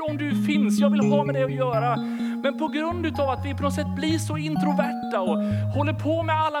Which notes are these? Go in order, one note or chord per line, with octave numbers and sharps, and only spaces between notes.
A#2
G#3
G#3
G#3
C#3 G#4
C#3
C#3
C#3 G#5
A#3
A#3
A#3
A#3
F#2
F#2 G#5
F#2
F#3
F#3
G#2
D#3
F#3 F#5
G#5
A#3 F#5
A#3
G#3 D#5
G#2
G#2
G#2
G#2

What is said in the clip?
om du finns, jag vill ha med dig att göra. Men på grund av att vi på något sätt blir så introverta och håller på med alla